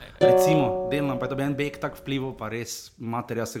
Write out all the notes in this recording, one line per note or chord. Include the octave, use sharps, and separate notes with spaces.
F#3 D5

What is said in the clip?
recimo, delno, pa je to bil en bek tak vplival, pa res, mater, jaz se